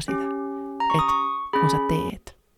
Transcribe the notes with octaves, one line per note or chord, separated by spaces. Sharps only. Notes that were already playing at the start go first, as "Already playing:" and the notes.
C#4 G4
A#5
C#6
D#6
C#6
C#4 G#4 B5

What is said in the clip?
sitä, että kun sä teet,